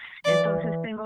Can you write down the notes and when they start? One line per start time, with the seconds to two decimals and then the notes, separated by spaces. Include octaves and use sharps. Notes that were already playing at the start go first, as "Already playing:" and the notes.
0.25 E3 D5
0.43 E3
0.62 E3